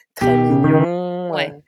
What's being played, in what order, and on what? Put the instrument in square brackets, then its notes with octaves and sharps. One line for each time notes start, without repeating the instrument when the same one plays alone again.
[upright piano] B2 [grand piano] G4
[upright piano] C#3
[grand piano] D#3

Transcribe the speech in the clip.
très mignon.